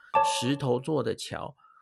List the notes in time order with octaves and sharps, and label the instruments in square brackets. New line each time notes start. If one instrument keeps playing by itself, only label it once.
[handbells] C#5 A5 D6